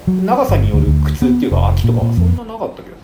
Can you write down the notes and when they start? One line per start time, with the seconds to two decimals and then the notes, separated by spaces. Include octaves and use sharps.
0.07 F#3
0.49 G1
0.74 D2
0.87 D2
1.22 B3
1.51 F1
1.84 A#2
2.02 A#2
2.17 F2